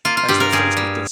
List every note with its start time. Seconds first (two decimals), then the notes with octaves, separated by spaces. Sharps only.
0.05 A#3 F4
0.17 F4
0.28 G2 G4
0.40 A#4
0.52 G2 G#4
0.77 G3